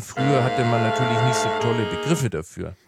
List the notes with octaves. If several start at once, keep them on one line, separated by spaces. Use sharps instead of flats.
G#2 A#3 F5
A3
A#3 D#4 G#4